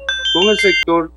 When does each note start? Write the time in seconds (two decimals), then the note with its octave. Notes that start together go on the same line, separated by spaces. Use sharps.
0.09 G6
0.25 G7
0.42 F7
0.59 C7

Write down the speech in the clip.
con el sector